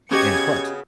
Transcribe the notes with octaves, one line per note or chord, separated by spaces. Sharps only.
C#3 B3 C#4 F#4 G4 D#5 G#6 C#7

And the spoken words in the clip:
End quote.